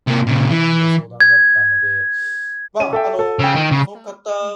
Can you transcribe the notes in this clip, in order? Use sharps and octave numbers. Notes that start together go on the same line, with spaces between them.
C3 A#3
A#2 C#3
E3
G#6
C#4 D#7
A4 E5 G5
A4
C#3 G5 E6
D#3
C#3